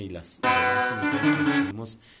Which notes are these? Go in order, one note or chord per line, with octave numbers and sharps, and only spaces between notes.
B2 B3
D4
C#3 C#4
D3 D4
D3 D4
C#3 C#4